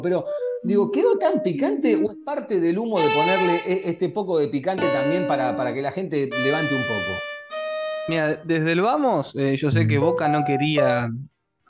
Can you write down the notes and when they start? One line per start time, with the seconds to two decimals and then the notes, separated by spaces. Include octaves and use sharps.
0.25 D5
0.40 B4
0.63 A#3
0.91 G4
1.19 D#5
1.54 C#4
1.82 D#4
2.98 A4
4.78 D4 C#5
6.32 D5
7.51 D#5
9.72 A2
10.02 B4
10.25 F#5
10.78 D5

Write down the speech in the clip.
pero digo, ¿quedó tan picante o es parte del humo de ponerle e, este poco de picante también para, para que la gente levante un poco? Mira, desde el vamos, eh, yo sé que Boca no quería.